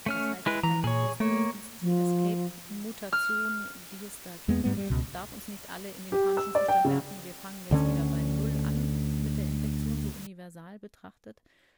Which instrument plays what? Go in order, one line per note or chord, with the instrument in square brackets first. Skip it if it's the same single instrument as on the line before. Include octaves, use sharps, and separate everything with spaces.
[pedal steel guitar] A3 C#4 F6
G#3 E4 B4
[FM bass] E3 [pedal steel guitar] A#5
[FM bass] A#2 [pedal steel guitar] G#4 C#5
[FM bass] A3 [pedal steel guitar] A#3 C#5
[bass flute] F3
[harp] F6
[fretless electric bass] E2 G#3 A#3 B3
G#2 G3 A3 B3
G3
C#2 B2
[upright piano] G4
E6
D5
G5
C#3
[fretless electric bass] D2 D3 C#4